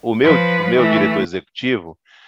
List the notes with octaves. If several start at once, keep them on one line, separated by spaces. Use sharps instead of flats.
F3 B4
E3 A3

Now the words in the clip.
O, meu, o meu diretor executivo,